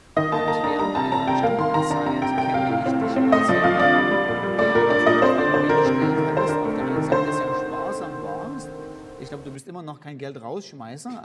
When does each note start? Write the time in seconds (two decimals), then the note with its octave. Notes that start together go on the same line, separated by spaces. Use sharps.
0.16 D#3 D#5
0.32 A#3 A5
0.48 A#3 A#5
0.64 D4 A#5
0.79 G3 A#5
0.95 C3 A5
1.12 C4 A#5
1.27 C3 G5
1.43 A#3 F5
1.58 D#3 C6
1.74 D#3 A#5
1.90 D4 A#5
2.06 C3 A#5
2.22 C3 G5
2.37 C3 G5
2.53 C3 F5
2.69 A2
2.86 C4
3.01 A3
3.16 C4
3.32 A3 D#5
3.48 F3 D5
3.64 F3 F5
3.80 D3 D5
3.95 G3
4.11 G3
4.28 A#2
4.43 G3
4.58 A3 D5
4.75 A#2 A#4
4.90 D4 D5
5.06 A#2 D#5
5.22 C4 C5
5.38 D3 D5
5.54 D3 C5
5.69 D3 A#4
5.85 C3
6.01 D#3
6.17 D#3
6.33 D#3 C5
6.49 D4 A#4
6.65 A3
6.80 C3
6.96 D#3
7.11 D3 C5